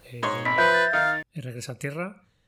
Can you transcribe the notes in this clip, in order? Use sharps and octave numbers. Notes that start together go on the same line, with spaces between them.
G#2 C#5 C6
G#1 B5 B6
F3 B4 E5 G6
A6
D#3 D#4 F5